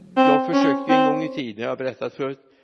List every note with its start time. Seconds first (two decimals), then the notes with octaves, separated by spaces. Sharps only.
0.17 C4
0.53 C#4
0.89 C4